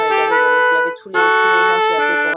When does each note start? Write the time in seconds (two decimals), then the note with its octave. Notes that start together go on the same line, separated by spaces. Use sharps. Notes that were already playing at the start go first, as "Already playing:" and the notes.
Already playing: A4
0.10 G4
0.31 B4
1.15 F#4 A4
1.99 D4